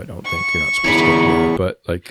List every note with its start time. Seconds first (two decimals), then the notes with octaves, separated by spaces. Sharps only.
0.25 C#6
0.84 E2 D3 D#4 E4 C#5 D5 B5